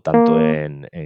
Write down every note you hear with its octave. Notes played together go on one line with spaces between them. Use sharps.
A#3